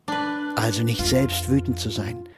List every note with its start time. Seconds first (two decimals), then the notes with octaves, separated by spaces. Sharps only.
0.08 D4 B4
0.99 F2 F4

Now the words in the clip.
Also nicht selbst wütend zu sein,